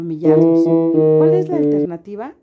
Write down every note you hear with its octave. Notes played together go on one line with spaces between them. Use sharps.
D#3
E3
E3
D#3
D3